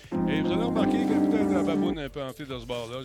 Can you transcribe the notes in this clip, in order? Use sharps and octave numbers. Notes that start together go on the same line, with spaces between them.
G#2 F3 C4
G#2 F3 C4
D3 G3 C4 D#4
D3 G3 C4 D#4
D2 D3 G3
D3 G3